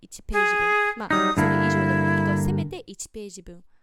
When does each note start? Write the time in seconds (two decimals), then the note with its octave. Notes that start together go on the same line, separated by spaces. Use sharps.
0.33 G#4
1.11 F#3 G3 D#4 D#6
1.37 G2 D3 A#3 E4